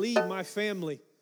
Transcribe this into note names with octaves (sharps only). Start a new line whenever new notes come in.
F#4 A4 D#5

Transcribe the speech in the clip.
lead my family.